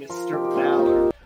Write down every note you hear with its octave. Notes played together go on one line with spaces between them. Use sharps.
F3 F4 A#4
F3 D#4 G4
G4
A#2 C4 F4
A#2 A#3 D#4